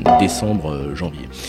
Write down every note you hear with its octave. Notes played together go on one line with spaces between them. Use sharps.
B3 F#5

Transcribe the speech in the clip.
décembre, janvier.